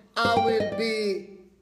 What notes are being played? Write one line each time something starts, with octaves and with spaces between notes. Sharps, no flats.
C5
G5
C5
D#5
D5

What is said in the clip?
I will be